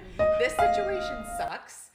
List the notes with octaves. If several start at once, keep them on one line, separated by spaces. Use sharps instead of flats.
D#5
F5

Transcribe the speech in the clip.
this situation sucks.